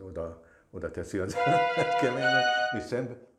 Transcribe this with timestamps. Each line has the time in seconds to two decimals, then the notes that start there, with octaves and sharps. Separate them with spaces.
1.36 B4 F5
2.17 D#5 F#5 F#6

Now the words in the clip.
oda, oda teszi az embert keményen, és szembe,